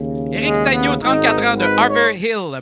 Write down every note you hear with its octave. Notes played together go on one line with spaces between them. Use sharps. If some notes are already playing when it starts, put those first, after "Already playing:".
Already playing: D#2 C#3
G#3
B3
G#1 G#2 D#3 D#4
B4
C#5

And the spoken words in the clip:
Éric Stagno, 34 ans, de Harvard Hill,